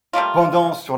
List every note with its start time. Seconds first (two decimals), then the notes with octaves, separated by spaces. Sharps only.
0.13 G3 A3 A#3 F4